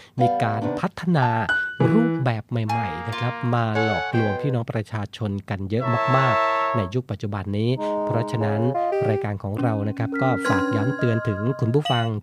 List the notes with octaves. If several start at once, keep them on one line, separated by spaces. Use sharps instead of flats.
G3 B3 F5
C3 D#3 B3 D4
A5
F#6
E3
A#3 G#4
F4
A4 C#5 F#5 G#5
B2 C5 G5 B5
E4 A#4 C#5 E5 A5
G#3 D#4
C#3
F4 D#5
G4
C#4
A#4 F6 B6
C#4 D4 B4 C6 F6 G#6
D#5
F5 F#7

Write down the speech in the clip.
มีการพัฒนารูปแบบใหม่ๆนะครับมาหลอกลวงพี่น้องประชาชนกันเยอะมาก ๆ ในยุคปัจจุบันนี้เพราะฉะนั้นรายการของเรานะครับก็ฝากย้ำเตือนถึงคุณผู้ฟัง